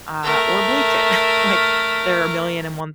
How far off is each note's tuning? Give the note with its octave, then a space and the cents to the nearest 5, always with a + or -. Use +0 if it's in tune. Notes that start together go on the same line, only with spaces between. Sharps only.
A3 +0 A#4 +0